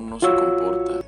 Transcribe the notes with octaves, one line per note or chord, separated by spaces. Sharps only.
F4 F#4 C#5 E6